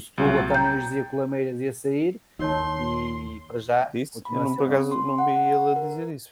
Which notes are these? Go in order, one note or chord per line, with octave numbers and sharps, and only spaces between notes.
C2 A#2 F#3
A6
G5 A#5 G6
D#2 D#4 A#4 C#5 A5 C6
B5
C4
C6
F#5
A#4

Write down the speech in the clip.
Sepúlveda também hoje dizia que o Lameiras ia sair e para já. Isso, eu não, por acaso não vi ele a dizer isso,